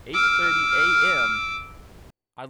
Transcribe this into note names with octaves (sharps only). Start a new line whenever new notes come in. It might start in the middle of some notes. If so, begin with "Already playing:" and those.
D6 E6 F6